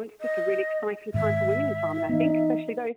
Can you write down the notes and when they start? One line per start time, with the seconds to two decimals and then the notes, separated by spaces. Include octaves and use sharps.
0.21 D#5
1.14 G#2 D#3 E5
2.09 E3 A#3 B3 D#4